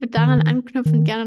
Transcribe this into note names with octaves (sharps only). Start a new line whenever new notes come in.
D#3
D3
D#3
D#3